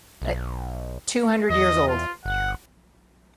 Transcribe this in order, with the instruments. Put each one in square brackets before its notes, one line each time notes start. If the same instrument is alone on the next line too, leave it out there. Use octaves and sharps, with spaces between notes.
[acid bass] B1
[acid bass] E2 [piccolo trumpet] D#5
[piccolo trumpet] F4
[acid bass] G1 [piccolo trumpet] F#5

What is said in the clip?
Uh, 200 years old.